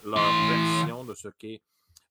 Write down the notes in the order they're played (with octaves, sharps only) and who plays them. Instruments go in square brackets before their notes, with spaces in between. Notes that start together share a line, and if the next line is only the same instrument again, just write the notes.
[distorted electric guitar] E3 C6